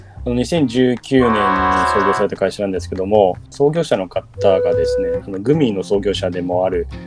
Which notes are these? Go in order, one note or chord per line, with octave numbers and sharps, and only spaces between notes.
B3 D4 E4 F#4 C5 C#5
B4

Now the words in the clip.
あの2019年に創業された会社なんですけども、創業者の方がですね、あのグミの創業者でもある